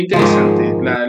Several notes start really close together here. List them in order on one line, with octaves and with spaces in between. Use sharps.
F3 G#3 D#3 G#2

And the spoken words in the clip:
interesante. La,